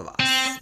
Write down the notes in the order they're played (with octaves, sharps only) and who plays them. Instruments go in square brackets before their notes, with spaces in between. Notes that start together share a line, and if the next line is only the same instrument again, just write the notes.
[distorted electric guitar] C4